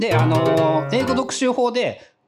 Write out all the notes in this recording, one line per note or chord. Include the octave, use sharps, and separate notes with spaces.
A#2
B2
C3
C#3
C#3
G2
F2